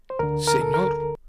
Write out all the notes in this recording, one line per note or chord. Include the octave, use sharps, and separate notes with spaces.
C5
D2 D3 A#4
A#4
A4
A#4